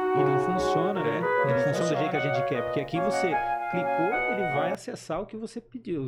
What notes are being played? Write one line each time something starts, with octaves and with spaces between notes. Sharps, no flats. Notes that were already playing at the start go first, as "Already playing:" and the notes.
Already playing: D#4 F#4
C#3
G#3 C#4
A#2 F#4 A#4
G#4 B4
F#3 A#3
A#4 C#5
A#2 B4 D#5
C#5 F5
F#3 A#3 D#5 F#5
C#5 F5
A#2 B4 D#5
F#3 A#3 C#4 C#5 F5
D#5 F#5
A#2 F5 G#5
F5 G#5
F#3 A#3 C#4
F5 G#5
B2 D#5 F#5
D#5 F#5
F#3 A#3 C#4